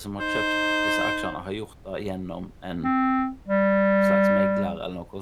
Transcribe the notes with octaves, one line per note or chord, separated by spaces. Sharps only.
D#4 C5
C4
G3